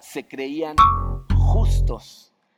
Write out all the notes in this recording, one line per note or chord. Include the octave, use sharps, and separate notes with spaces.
F1 A#3 C#6 D6 E6
F1 F3